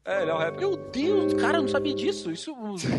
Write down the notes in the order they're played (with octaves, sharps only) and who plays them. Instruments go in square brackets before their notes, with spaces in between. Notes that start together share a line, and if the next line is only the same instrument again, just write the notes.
[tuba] G1 [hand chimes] C#5 C#6
[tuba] G#2 [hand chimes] D#4 G4 C#5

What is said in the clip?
É, ele é um rapper. Meu Deus, cara, eu não sabia disso. Isso.